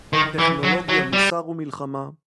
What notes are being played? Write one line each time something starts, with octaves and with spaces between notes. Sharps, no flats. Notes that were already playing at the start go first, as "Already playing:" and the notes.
D#3
E3
F#3
F#3
G3